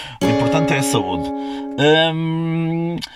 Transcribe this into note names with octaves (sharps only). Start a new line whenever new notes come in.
C#4 G#4 D5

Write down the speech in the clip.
O importante é a saúde. Hum,